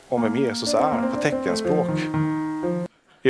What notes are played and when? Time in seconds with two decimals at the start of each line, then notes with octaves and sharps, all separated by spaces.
0.17 A#3
0.67 D4
0.79 C4
0.92 A#3
1.03 C4
1.16 D4
1.32 C4
1.48 A3
1.65 F3
1.88 D#3
2.14 D#3
2.63 F3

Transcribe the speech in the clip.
om vem Jesus är på teckenspråk i